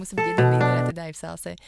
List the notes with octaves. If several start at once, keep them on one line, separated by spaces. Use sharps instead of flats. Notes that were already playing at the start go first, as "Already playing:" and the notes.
A4
B2
D4